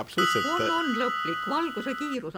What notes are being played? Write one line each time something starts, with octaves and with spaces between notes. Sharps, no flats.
D#6 E6 F#6 B6 F#7